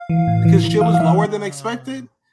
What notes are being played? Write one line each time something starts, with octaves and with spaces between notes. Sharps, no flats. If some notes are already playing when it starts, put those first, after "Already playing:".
Already playing: F5
E3
A2
E3
E3
E3 F5
F5
E3 E5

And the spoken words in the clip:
because shit was lower than expected.